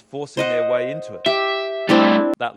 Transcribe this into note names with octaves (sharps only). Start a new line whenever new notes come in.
C5 D#5 F#5
G4 E5
G3 A3 C4 D4 E4